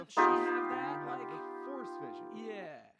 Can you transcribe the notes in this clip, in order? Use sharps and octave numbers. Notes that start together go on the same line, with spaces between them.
B3 D#4 F4 G4